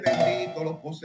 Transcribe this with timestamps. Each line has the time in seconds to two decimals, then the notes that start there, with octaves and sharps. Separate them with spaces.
0.06 E5
0.13 F5
0.20 E5